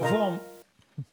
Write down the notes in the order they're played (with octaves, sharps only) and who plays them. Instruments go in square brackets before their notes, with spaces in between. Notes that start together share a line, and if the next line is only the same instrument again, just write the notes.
[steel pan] F4 A#4 D#5 A#5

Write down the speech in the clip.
de vorm...